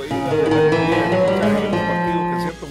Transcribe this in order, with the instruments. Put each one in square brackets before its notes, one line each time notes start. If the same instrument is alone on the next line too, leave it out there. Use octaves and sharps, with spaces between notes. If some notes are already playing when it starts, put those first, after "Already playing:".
[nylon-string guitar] C#3
D#3
E3
D#3
E3
F3
F#3
G3
G#3
G3
F3